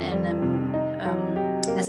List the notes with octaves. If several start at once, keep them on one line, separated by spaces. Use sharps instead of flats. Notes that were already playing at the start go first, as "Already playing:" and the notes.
Already playing: F2 D#3
G3
C3
D#4
F#3
G4
A#3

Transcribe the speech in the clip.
in einem ähm, in das